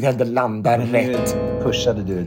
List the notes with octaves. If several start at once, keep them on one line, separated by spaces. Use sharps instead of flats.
B1 G2 E3 G#3 A3 C4 B4 D#5